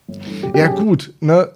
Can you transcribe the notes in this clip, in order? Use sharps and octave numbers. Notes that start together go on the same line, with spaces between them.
G1
G2 E3 A3
F#1 G4
G4
C#3 F#3
G#4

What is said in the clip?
Ja, gut, ne?